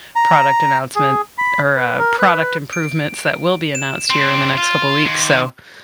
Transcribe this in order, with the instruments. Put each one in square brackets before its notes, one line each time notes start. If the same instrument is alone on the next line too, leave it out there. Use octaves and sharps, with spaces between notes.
[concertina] A#5
G#4
B5
B4
A#4
B4
[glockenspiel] D7
E7
[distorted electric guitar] C4 D4 [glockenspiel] C6
[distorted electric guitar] F4
D#2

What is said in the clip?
product announcement or uh, product improvements that will be announced here in the next couple weeks. So,